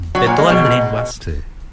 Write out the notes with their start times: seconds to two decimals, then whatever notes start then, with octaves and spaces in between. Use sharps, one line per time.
0.15 F#3
0.27 A#2
0.38 G#3
0.50 B2